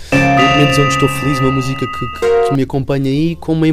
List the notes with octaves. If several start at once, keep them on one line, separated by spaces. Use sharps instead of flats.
C#2 F3 A#3 C5 A6 D7 E7
C3 E3 D#6 B6 F7
F#4 A#4 C5 C#5 F5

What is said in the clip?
em momentos onde estou feliz, uma música que, que- que me acompanha aí, como em